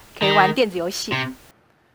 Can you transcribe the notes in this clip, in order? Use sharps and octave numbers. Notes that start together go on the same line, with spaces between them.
D#3
C3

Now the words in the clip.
可以玩电子游戏。